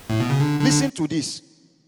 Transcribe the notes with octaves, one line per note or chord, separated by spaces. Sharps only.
A2
B2
C#3
D3
D3
D3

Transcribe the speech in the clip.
Listen to this.